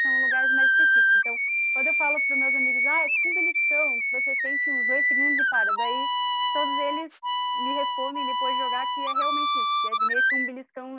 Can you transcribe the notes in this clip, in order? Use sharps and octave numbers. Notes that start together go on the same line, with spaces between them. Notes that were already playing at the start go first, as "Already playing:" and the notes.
Already playing: A#6
G6
D7
C#7
D7
C#7
E7
D7
C#7
D7
D7
C#7
A#6
B6
G6
F#6
G6
E6
A#5
B5
B5
B5
D6
E6
D6
D6
E6
A#6
G6
B6